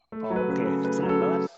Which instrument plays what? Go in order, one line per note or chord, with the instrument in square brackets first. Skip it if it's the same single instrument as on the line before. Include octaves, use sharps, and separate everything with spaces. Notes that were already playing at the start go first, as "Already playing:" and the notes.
[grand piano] A3
F#3
B4
C#3 B4
A4
C#3
A3 B4
F#3
A4
C#3